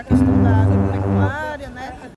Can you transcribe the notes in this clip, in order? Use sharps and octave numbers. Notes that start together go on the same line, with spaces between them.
D#1 G2 B3 C4